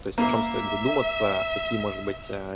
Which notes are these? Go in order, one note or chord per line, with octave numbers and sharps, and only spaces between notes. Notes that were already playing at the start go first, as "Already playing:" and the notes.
A#3 E5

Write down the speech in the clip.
то есть о чем стоит задуматься, какие, может быть, э,